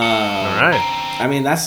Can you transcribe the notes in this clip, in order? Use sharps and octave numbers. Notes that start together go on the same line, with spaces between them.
C4 A4 C#7
D3 C4 A#5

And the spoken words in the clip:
All right. I mean, that's